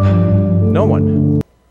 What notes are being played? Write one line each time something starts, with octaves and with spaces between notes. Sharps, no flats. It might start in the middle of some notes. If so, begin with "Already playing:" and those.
Already playing: G2 D5 D6
F3
G2
F3
A3
D3
A3
D3